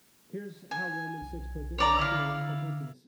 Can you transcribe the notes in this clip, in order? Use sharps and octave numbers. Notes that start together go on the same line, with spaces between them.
G#5
B1
C#5 D5 A#5
D3 E4 F5